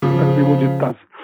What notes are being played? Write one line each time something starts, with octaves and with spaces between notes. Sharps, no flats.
C#3 F3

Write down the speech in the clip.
так приводит ТАСС.